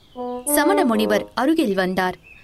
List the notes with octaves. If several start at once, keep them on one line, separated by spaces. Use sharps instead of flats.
B3
D4
G#2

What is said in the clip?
சமண முனிவர் அருகில் வந்தார்.